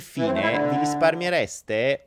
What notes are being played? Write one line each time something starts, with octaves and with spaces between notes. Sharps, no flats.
E3
C4
A3
E4
D3